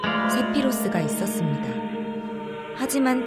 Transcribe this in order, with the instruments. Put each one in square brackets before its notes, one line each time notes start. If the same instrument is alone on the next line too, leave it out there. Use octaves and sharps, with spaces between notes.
[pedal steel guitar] G#3 A3 D5 F5